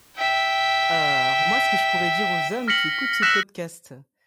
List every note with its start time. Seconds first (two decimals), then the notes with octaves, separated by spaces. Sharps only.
0.16 E5 G5
2.68 F6 A#6 B6 C#7 F#7
3.22 E6 F#6 A#6 B6 E7